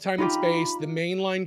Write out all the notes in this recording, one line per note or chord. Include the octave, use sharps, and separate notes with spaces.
D#4 F4 G4 B5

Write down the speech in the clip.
Time and Space, the mainline